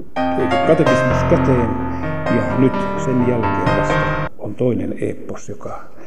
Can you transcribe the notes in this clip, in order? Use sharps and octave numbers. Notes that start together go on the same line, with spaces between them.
F2 D#5 G5
F2
C#5 F5
D#3
C3 C5 D#5
F1
F2
F2
F2
D#3
F2 C5 D#5
G3
G3
D#3
G2
G2
G1 C5 D#5
D#3 C5